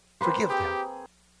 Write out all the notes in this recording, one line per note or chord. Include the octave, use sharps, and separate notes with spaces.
A#3 C4 B4 C5
G4 G#4 G5